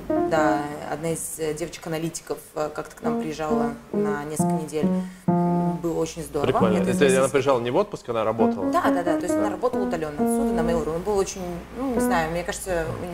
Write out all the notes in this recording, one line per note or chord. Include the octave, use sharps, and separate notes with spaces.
D#4
F4
D#4
A#3
A#3
G#3
F3
F#3
F3
F#3
A#3
C#4
C#4
D#4
D#4
B3
A#3
B3